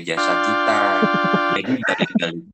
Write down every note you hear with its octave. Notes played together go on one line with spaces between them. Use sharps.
D4 F4 D5 F5 G5 C6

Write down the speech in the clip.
jasa kita. Jadi dari